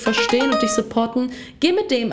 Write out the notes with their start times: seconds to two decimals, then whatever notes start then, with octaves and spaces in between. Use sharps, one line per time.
0.06 C5
0.17 A#4
0.29 G#4
0.40 A#4
0.52 D#5